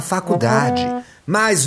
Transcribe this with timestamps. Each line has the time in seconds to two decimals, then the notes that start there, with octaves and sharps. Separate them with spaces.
0.25 F3
0.36 C#3
0.47 A3
0.57 B3